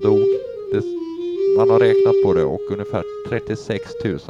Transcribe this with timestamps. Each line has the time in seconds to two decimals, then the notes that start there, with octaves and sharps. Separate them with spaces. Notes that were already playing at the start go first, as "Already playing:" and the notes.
Already playing: G4
0.33 C5
0.44 A#4
0.55 G#4
0.66 G4
0.77 F4
0.96 E4
1.16 F4
1.36 G4
2.55 G#4
3.74 A#4
3.93 A#4